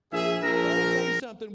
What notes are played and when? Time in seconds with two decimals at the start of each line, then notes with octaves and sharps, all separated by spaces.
0.12 A#1 G#4 E5
0.43 A#1 A#4 A#6